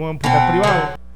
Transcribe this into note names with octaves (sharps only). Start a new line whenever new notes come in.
B2 C4
D3 F#3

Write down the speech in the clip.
un hospital privado